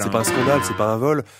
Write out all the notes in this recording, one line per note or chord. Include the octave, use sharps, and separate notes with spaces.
G3
F3
G2
F#2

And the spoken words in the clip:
C'est hein. pas un scandale, c'est pas un vol.